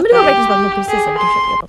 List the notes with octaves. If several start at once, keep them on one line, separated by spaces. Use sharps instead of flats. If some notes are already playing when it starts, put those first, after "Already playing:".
G4
G4
G#4
C6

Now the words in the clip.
men det var verkligen som att någon precis hade duschat och jag bara